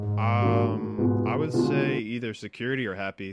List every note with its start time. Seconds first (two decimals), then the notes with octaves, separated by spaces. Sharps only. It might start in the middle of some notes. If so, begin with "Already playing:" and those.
Already playing: G#2
0.42 D#3 A#3 D4 F#4
0.97 G#2 B2 G#3 B3 F4
1.25 B2
1.53 B2 D3 G#3 B3 F4